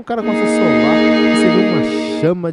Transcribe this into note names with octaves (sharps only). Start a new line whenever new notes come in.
A#3 D#4 G#4